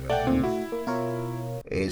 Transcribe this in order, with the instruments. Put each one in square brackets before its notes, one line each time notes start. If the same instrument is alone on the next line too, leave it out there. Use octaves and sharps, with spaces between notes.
[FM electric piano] A3 [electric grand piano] D5 F#5 G5
[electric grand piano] A#2 [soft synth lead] C4
[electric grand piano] E4 [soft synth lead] F#4
[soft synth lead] A#3
[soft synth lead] B2 [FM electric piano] F4 A#4 C#5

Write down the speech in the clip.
a la luz. Eh,